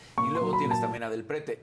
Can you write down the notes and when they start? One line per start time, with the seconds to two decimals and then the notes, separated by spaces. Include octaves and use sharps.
0.18 A#2 C#6
0.35 C6
0.41 F#3
0.53 B5
0.65 A#2
0.71 A5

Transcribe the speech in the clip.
y luego tienes también a Del Prete.